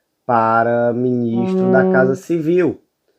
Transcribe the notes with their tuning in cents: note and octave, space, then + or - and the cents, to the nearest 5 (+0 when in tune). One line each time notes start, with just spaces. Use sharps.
F#3 +20